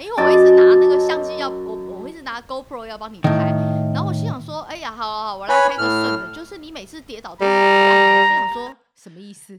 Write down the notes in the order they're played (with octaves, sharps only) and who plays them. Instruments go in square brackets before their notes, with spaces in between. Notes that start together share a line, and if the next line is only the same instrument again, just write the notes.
[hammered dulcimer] F#2 D#5 A5 D6
[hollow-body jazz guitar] A2 D#3
[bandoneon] B4 C#5 G#5 B5
A2 F6
[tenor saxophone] G3 [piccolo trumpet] A#5